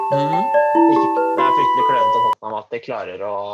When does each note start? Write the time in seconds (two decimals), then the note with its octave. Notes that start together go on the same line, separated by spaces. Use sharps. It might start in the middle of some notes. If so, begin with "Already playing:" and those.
Already playing: G4 A5
0.12 C#5
0.33 G5
0.54 D5
0.75 E4
0.96 G4
1.17 B4
1.38 F#4 B5
1.59 F#4
1.80 A4
2.01 C#5